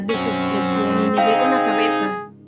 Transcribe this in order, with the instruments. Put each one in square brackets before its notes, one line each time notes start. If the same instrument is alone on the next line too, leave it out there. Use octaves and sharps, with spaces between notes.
[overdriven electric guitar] F#2 C#4 [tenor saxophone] C4
[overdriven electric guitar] D#4 [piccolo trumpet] G#4 [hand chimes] F5 G5